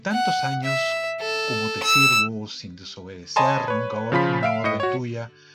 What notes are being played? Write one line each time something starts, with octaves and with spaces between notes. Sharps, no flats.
F#5
E5
A4
E6
C#5 D#5 G#5 A5 B5 C6
B4 C#5
C#3 F3 F4 B5 B6
E5 F5 D7
A2 D#5 C#7
F#4 C#5